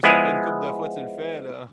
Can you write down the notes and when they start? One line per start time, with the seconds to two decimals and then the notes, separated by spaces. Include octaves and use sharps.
0.03 F3 G#3 B3 E4 G#4